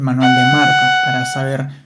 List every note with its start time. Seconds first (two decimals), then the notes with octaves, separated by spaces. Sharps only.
0.21 F#5